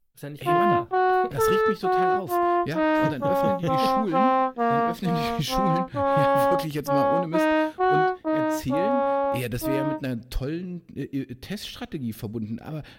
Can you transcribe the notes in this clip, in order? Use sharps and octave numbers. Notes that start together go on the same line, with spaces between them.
F4
F#4
A4
F#4
F4
D#4
C#4
C4
C4
A#3
A#3
C4
C#4
C#4
D#4
F#4
D#4
C#4
D#4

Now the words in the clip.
Ist ja nicht Ey Mann, da. das riecht mich total auf. Ja, und dann öffnen die die Schulen, dann öffnen die die Schulen, ja wirklich jetzt mal ohne Mist und erzählen, ja, das wäre ja mit einer tollen äh, äh, Teststrategie verbunden, aber